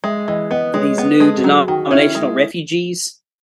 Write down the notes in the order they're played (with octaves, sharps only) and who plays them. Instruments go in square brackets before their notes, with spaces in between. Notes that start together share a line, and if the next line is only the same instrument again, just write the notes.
[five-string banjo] G#3 [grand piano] E5
[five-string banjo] E3 [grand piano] D#5
[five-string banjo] B3 [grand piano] D#5
[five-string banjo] G#3 [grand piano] C#5
[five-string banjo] B3 [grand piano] B4
[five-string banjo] G#3 [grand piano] A4
[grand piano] F#4
[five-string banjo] F#3 [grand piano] G#4
[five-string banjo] D#3 [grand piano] F#4
[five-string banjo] C#4 [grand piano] E4
[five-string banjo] G#3